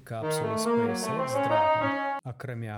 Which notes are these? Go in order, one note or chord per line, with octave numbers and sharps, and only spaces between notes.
D#3
A3
A#3
F#3
A3
C4
C#4
D#4
C#4